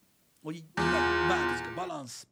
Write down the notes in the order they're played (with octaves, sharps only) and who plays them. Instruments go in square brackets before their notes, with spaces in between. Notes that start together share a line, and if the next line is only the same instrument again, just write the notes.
[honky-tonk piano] E2 [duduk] F4